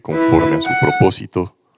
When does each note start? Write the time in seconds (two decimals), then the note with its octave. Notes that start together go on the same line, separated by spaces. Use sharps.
0.13 E4 B4
0.65 F#5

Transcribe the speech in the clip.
conforme a su propósito